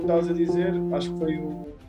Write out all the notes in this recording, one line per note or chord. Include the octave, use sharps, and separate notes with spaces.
F3
F3